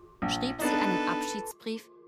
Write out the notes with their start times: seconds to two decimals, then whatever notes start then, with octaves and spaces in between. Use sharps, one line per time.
0.22 A#1
0.59 B3 D4 D#4 A4 B4